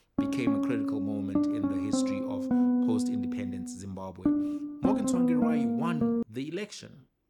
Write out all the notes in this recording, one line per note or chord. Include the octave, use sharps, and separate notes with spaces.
C#4
C#4
D4
C#4
C4
B3
D4
C4
C4
B3
A#3
A#3